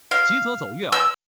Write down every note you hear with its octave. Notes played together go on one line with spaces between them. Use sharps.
F5
E6